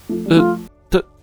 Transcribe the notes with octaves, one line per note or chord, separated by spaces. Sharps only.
F3 A3
G3
F3 A3 F4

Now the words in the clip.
呃，大